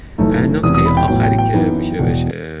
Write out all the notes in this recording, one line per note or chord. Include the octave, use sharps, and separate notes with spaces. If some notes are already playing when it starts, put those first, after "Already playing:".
F#1 F#2 E3 A3 D#4
E1 E2 C3 D#6
D#6
B5
G5
A1 A2 F#3 B3 G5
G5
G5
F#2 E3 B3 D#4
E1 E2 B2